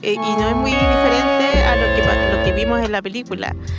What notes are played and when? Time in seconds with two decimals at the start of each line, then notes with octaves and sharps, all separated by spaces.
0.16 A3 G#5 C#6
0.72 C#4 C#5 D#5 F#5
1.54 B1 A2 C5 A6